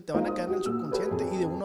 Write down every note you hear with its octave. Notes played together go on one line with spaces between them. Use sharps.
G#3 D#4 F4 A#4 C5
D#6
F#4 G4
A#2 E6
G4 A4 B4 C#5
F2 G#4